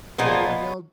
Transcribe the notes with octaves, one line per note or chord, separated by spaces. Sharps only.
A#2 F3 G#3 B3